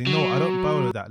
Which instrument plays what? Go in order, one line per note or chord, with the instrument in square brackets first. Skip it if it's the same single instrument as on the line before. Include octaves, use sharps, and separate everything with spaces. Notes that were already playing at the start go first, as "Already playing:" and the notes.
[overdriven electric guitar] F#3